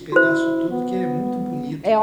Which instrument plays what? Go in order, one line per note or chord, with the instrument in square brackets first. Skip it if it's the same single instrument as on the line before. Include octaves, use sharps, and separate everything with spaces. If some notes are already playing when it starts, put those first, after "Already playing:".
[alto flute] E4 [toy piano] F#4 C5
[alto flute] B3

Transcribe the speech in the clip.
pedaço todo, que ele é muito bonito. Eu